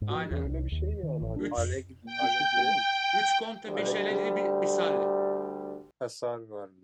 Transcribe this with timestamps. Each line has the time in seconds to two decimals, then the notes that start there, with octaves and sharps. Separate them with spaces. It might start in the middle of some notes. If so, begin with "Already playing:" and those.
0.01 G#2
0.15 F3
0.31 E2
0.44 C2
0.72 D#2
1.03 D#3
1.22 A1
1.36 D4
1.58 F2
2.06 G5
3.67 D2 G3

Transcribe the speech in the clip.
Aynen. Öyle bir şey yani. Hani. Üç. Allegri, Düşünsene. Allegri 3 Conte, 5 Allegri. Allegri, bir, bir Sarri. Hasar var bir de.